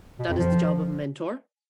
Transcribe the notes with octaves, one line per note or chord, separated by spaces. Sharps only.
B2
F2
F3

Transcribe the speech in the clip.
That is the job of a mentor.